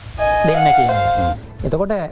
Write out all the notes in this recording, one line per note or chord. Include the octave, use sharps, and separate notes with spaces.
D#5 G#5
F5 F#5
C5 F5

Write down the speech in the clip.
දෙන්න කියන එක. එතකොට